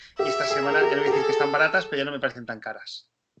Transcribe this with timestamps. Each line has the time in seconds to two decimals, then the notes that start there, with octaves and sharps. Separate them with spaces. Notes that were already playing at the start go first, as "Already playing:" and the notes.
0.19 G4 E5
0.50 G#4
0.65 G#4 A#4
0.81 G4
1.07 G4
1.12 G#4 A4